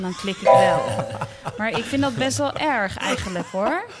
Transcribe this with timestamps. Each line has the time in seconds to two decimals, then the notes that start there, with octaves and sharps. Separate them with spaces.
0.45 C5 C#5 D#5 E5 G5 B5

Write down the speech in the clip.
dan klik ik wel. Maar ik vind dat best wel erg eigenlijk hoor.